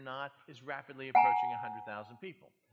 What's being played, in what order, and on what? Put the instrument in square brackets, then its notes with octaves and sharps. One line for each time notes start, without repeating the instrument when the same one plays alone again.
[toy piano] F#5 G#5 A#5